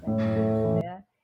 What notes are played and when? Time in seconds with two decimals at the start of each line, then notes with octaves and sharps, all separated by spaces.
0.07 A2
0.36 A3
0.64 E3